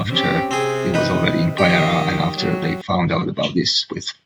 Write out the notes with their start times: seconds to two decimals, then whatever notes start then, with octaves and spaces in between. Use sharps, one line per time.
0.10 C4 C#4 G4
0.51 C3 C4 G#4
0.94 D#4 B4
1.58 D#3 G4 D#5
2.36 F#3